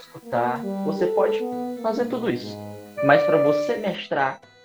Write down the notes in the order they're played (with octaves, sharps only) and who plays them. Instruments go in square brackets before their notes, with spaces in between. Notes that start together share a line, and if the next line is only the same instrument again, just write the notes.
[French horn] A#3
G3
A4
B3
A#3
B2
G#2
[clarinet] D5